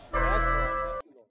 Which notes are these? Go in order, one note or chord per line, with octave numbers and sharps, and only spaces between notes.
E1 E4 B4 C5 D5